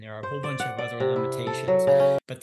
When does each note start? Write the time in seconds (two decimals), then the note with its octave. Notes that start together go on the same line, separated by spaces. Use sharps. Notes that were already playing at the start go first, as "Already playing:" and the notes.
0.23 C5
0.44 D5
0.60 F#5
0.78 D5
1.00 C3
1.16 E4
1.47 A4
1.68 F#3
1.87 C#3
1.99 C#4